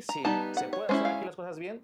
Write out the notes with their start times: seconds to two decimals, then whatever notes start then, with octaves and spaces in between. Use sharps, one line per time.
0.09 A#5
0.25 G3 B3 D#4 A5
0.57 F#5
0.73 C#5
0.89 G#3 C#4 E4 C5
1.05 F5